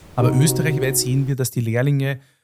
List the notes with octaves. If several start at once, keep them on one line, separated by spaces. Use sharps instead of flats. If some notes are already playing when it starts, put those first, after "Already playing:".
C3 D#4 F#4